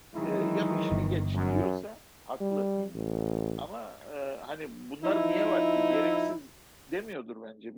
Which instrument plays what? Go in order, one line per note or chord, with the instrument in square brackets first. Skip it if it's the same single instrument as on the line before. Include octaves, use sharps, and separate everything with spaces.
[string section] D#3 E3 F#3 [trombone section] G#3 D#4 E4
[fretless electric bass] G1
[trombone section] F#2
[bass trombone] G3
A1
[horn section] F3 D#4 E4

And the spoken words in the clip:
e, yap işini geç diyorsa haklı. Hmm. Ama e, hani bunlar niye var ki? Gereksiz demiyordur bence.